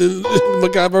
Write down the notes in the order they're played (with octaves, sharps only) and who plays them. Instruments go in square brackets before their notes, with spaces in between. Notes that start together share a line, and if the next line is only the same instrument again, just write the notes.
[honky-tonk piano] B4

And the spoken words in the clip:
then MacGyver